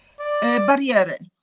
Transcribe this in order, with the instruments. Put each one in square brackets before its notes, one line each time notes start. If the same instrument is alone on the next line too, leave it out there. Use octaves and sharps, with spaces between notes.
[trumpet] D5